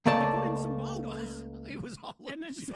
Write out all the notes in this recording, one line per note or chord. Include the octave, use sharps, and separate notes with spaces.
C#2 C#3 A3 A#3 D5 A5